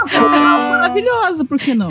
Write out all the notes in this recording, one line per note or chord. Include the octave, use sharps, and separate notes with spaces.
D3
D4
B3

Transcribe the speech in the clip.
Maravilhosa, por que não?